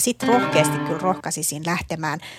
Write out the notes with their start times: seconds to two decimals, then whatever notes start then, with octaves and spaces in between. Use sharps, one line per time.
0.22 C4
0.32 G3
0.42 D#3
0.52 D3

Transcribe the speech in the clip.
Sitten rohkeasti kyllä rohkaisisin lähtemään